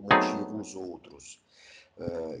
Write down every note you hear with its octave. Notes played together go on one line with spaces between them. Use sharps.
F#3 A3 B3 C4 D#4 G#4